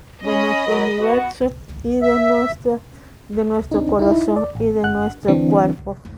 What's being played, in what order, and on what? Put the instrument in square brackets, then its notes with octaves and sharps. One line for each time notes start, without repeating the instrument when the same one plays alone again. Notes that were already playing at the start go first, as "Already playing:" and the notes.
[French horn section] C#4 [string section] D#5 B5
[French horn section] F#3 A#4
B3 F#4
[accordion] E5
[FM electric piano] C4 D4 D#4
D#4 E4
D5
A1
G1 F#5 F#6
D3 E3 C4 D4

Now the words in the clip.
de nuestro universo y de, nuestra, de nuestro corazón y de nuestro cuerpo.